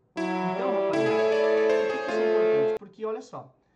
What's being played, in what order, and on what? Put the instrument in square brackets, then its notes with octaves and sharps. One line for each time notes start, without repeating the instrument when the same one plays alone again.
[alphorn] F#3 [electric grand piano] E4
[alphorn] G3
[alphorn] A3 [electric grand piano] E4
[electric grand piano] G#4
C#5
D5
D5
C#5
C5
C#5
G#4
[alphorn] A3 [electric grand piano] F4